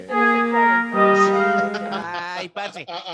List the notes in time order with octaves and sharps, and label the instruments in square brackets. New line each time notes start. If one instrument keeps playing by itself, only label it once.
[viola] A#3 [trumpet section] G#4
[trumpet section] A#4
[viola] G3 [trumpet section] D#5
[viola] G#3 [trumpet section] F5